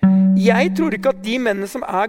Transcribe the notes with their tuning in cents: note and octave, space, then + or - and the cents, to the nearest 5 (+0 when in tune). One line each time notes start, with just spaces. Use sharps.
F#3 +45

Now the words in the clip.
Jeg tror ikke at de mennene som er